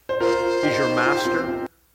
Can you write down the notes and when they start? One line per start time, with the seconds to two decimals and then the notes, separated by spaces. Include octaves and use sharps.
0.09 C5
0.20 F4 A#4 C5
0.63 D#4 G4
1.06 F4
1.15 G4
1.25 C4 F4
1.48 C4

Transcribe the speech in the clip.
He's your Master,